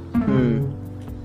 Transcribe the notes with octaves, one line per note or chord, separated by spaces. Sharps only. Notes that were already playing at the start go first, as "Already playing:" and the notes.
A#3
A3
G#3
C#3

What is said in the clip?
हम्म।